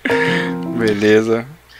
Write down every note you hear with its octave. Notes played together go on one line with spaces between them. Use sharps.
C4 A#4
F3
C4
E4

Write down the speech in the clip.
Beleza.